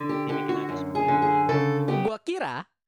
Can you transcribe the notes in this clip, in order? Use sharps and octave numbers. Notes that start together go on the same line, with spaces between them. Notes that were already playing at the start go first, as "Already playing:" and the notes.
Already playing: D3
G4
D3 G4
F#4
F#2
G#4
D3
G#4
C#3 A4
B3 G4